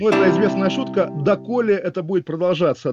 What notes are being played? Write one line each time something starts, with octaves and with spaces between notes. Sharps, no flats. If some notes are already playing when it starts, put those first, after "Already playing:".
C3 G3 D4 E4